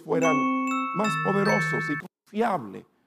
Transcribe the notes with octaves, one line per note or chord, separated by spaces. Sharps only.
C4
C#6 C#7 E7
E6 E7
D#3 E6 A6 E7
G6 A6 C#7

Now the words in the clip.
fueran más poderosos y confiables